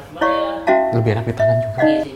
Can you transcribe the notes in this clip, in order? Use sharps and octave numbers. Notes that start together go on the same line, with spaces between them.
E4 C#5 D5 F5 C#6
C#4 F#4 E5 F5 A5
E5
D#4 D5 D#5 F5 F#5